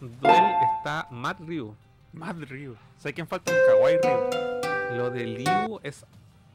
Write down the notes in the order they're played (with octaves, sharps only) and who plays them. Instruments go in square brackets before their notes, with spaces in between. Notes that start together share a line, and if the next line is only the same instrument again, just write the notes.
[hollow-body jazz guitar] F5 A5
[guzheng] C5
B3
F5
G4
F#4